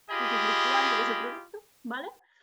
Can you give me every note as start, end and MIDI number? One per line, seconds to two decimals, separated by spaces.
0.10 1.44 65
0.10 1.44 67
0.10 1.44 68
0.10 1.44 75
0.10 1.44 83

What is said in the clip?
usufructuario de ese producto, ¿vale?